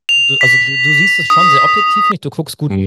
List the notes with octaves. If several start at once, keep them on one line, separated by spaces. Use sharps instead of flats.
F7
B6
D#6